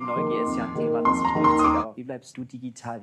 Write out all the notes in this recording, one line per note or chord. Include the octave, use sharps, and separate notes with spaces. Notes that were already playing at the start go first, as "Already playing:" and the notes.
Already playing: C6 D6
D#3 A#3 D#4
F2
D#3 A#3 D#4
F2 C6
A#5
D#3 A#3 D#4
C6
D#6
D6